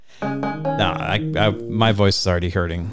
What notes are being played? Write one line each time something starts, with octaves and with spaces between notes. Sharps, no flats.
C#3 G#3
G#3
D#3
C#4
D#3
D#3
A#2